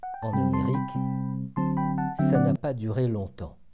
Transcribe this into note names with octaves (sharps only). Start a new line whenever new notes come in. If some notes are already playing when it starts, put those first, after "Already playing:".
F#5
G5
A5
C3 G3 C4 G5 B5
A5 C6
C6
G5 B5
C3 G3 C4
D3 F#3 C4 A5 C6
G5 B5
F#5 A5
D3 F#3 C4 E5 G5
D5 F#5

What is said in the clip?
en Amérique, ça n'a pas duré longtemps.